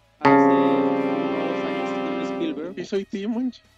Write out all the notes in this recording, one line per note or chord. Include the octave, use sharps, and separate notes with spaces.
C#3 F3 G3 C4 A5